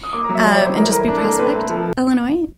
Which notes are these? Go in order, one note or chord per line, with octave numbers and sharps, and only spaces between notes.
D#6
A#3 D6
F#3 A#5
E5
G3 D5
C#5
G3 C5
E3 A#4
E3 A#4
D4 A#4
A4
A#3
A#4
C4 B4
A3
F3 A4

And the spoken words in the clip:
um, and just be Prospect, Illinois.